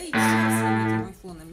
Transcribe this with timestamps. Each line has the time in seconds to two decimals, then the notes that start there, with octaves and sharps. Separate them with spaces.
0.14 A2